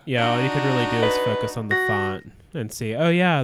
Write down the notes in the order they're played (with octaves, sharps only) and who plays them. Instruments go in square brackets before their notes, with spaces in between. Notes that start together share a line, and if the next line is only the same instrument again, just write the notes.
[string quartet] D4 D#4 F#4
[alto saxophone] B4 [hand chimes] D#5
[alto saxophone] F#4 [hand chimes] A#6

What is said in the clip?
Yeah, all you could really do is focus on the font and see, oh, yeah,